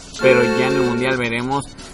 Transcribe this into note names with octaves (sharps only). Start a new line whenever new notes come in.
A3 F#4 C5 A5 F6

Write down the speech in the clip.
pero ya en el Mundial veremos